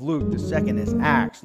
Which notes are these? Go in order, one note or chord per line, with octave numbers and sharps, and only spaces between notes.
F#2 G#3
E3
D3
F#3
F#2 G#3
D3
F#2 A#3
D3 A#3